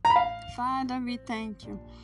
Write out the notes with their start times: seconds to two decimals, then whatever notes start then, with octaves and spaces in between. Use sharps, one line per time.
0.05 A#5
0.10 B5
0.16 F5